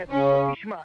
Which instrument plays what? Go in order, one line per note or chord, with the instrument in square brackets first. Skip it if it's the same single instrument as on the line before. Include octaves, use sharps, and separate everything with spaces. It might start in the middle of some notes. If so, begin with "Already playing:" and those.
[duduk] C#3 [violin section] C#4